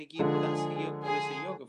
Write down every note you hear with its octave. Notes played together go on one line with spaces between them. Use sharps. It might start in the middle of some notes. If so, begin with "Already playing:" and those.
D3 F3 G#3 G#4
G#4